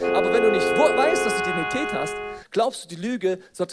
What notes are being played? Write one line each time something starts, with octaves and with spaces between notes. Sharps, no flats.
F2 G#3 F#4 G#4